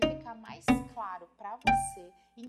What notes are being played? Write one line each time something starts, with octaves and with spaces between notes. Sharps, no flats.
D#4
B3
G5